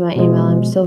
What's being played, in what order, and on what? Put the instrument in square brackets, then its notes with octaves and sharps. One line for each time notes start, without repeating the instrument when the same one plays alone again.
[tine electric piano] B2 F3 G#3